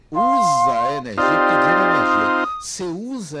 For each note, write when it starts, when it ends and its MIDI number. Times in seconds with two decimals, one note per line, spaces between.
0.14 0.98 77
0.14 0.98 84
1.18 2.44 60
1.18 2.44 63
1.18 2.44 65
1.18 2.01 67
1.18 2.01 74
2.09 2.60 87